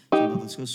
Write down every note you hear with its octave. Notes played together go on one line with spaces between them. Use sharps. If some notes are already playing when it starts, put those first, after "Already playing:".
D#4 G4